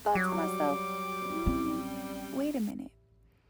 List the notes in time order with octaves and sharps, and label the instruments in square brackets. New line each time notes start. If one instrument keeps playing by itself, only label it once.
[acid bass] F#3 [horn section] G3 [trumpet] D6
[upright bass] C4 C#4